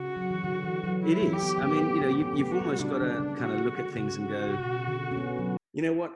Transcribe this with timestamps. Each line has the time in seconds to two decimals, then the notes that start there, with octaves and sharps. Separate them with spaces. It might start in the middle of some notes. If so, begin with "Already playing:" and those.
Already playing: C#3 F#4
0.16 F#3
0.30 E3
0.44 D3
0.64 E3
0.84 F#3
1.03 E4
1.22 E3
1.33 G4
1.42 B3
1.58 B3
1.62 A3
1.82 B3
2.02 C#4
2.13 A3
2.22 B3 G4
2.34 B3
2.41 A3
2.52 F#4
2.61 G3
2.80 C#3 D4
3.00 D3
3.15 D3
3.20 C#3
3.40 F#4
3.99 C#3 F#4
4.48 C#3
4.58 B2
4.87 D3
5.11 C#4
5.17 B3
5.38 F#3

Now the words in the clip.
it is. I mean, you know, you, you've almost got to kind of look at things and go, you know what?